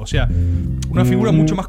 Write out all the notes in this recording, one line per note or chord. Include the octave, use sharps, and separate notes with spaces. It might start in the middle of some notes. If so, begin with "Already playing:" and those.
D#1
F2
C2
B2
D#3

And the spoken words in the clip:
o sea, una figura mucho más